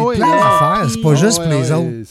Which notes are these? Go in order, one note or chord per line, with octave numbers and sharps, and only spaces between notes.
B5
D#5
D6